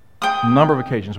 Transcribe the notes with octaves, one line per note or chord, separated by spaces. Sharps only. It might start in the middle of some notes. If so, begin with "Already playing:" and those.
G5 D#6